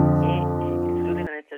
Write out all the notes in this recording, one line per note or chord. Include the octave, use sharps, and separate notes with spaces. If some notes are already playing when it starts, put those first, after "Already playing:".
Already playing: F2 D3 F3